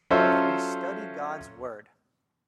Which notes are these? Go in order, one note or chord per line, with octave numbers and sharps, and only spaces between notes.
F#3 C#4 F4 A4 C5 E5